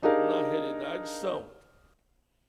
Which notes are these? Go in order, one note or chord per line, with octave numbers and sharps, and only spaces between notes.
D4 D#4 G4 G#4 A#4 F5